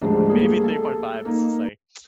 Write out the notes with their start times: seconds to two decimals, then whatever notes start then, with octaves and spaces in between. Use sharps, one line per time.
0.01 D2 G#2 F3 G3 G#3 D4
0.30 G3 A3 A#3 G#4
0.64 A4
1.25 A#3 D#4